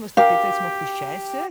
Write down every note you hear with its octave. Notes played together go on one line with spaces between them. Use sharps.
G4 A#4 F5